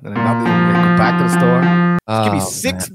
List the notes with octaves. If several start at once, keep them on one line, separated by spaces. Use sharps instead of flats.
A#2
F3
F3
F3
F3
F3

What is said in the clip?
Then another. You got to go back to the store. Oh, give me oh, six man.